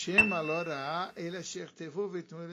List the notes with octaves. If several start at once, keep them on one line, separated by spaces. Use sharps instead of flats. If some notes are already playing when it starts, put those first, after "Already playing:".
E7